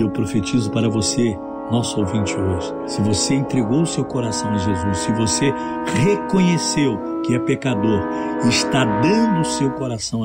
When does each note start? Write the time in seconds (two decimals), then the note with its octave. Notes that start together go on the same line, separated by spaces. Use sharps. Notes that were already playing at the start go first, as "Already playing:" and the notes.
Already playing: D#2 D#3 A3 C#4
0.52 C#2 C#3 E3
1.23 D#2 D#3 A3 C#4
1.95 A1 G#2 E3
2.66 E2 B2
3.37 A1 G#2 D#3
4.08 D#2 D#3 B3 D#4
4.79 E2 D#3
5.51 A1 A2 E3
6.22 G#1 G#2 D#3
6.93 B1 A2 E3 C#4 E4
7.64 D#2 C#3 E3 B3 D#4
8.35 C#2 C#3 E3
9.07 B1 B2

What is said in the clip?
eu profetizo para você, nosso ouvinte hoje, se você entregou o seu coração a Jesus, se você reconheceu que é pecador e está dando o seu coração